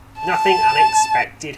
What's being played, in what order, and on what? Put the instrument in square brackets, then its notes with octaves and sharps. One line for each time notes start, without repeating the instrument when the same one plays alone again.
[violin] A5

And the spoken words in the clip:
nothing unexpected